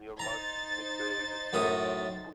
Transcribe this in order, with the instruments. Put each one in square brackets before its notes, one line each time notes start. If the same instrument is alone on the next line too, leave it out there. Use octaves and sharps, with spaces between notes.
[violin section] D#4 C5 A6 [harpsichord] A#5
[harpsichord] F#2 A2 D#6